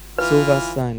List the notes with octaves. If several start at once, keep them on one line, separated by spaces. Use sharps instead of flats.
E3 F4 B4 F6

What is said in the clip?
sowas sein?